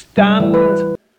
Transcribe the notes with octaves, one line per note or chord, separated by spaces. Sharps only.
G3
E3
B4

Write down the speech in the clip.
Stand